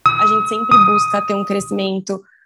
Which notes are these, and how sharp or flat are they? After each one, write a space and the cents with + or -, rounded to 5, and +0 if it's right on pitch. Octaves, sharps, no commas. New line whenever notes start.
D#6 +45
D#6 +10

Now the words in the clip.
a gente sempre busca ter um crescimento